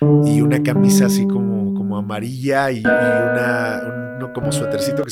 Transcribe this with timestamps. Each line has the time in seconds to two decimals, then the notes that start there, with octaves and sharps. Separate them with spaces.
0.02 D3
0.76 G3
2.85 A#3 B3 D#5 F#6 G6
4.42 D3 C#4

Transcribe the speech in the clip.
y una camisa así como, como amarilla y, y una un, uno como suétercito que